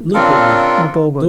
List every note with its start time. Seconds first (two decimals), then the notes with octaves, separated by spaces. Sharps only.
0.14 C#3 C4 D4 F4 A4 A#4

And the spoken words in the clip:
на полгода, На полгода.